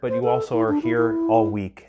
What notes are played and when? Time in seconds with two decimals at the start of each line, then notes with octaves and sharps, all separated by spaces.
0.09 C5
0.23 A4
0.53 E4
0.68 D4
0.83 E4
0.97 E4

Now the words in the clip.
but you also are here all week